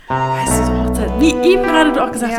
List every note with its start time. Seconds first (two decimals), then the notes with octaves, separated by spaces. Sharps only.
0.10 C3 A#5
0.47 B1 A3
0.98 B3
1.64 E4 G4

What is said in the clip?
weißt du, so Hochzeit, wie eben gerade du auch gesagt ja.